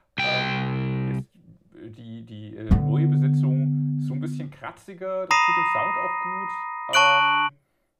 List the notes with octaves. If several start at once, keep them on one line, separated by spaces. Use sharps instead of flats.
C2 G5
D3 B3
A#5 B5 D#6 A#6 C7 D#7
A5 C#6 F#6 D7 F#7